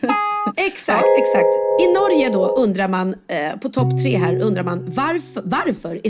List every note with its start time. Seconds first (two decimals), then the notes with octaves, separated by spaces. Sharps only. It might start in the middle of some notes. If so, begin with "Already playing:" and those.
0.09 G#4
0.97 G#4 B4 C5 D#5 G#5 A#5
3.78 C3 F#4